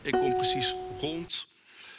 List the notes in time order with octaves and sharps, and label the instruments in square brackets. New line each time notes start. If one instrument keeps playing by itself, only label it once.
[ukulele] F#4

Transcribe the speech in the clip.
Ik kom precies rond.